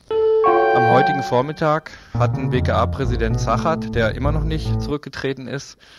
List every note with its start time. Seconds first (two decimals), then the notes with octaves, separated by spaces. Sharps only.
0.11 A4
0.44 F4 F#4 C#5 G5
0.91 F#3
2.15 A#2
2.34 C#3
2.55 F2
3.05 A1
3.30 B2
3.49 A2
3.93 D#1
4.24 A1
4.65 A2